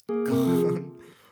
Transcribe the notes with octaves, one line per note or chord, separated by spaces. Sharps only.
A#3 G#4
C3 A#4
F3 A4
G#4